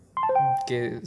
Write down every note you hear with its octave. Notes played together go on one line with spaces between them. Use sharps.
C6
A5
C5
G5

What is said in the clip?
que